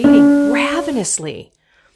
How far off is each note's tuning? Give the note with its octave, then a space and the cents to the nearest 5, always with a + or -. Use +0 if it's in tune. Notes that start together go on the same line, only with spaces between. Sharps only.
D4 -45